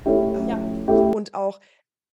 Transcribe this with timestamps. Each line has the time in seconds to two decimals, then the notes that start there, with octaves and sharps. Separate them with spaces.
0.06 A3 C#4 E4 G4
0.88 A3 C#4 E4 G4